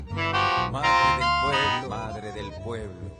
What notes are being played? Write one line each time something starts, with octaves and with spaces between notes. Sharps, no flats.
E3 E4
F3 F#4 G4
C4 F4 A#5
F5 C6
B3 D#4